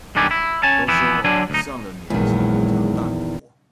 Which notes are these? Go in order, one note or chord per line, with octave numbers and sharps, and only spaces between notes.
B1 G2 D#3 D4 G4 G#5
E4
C#4 G#5 A5
F2 E3 B3 E4
D3 F#3 D4 G#5
D2 D#4
A#1 E2 D#3 F#3 G#3